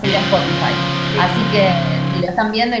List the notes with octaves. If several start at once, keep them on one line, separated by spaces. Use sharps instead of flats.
C#3 F3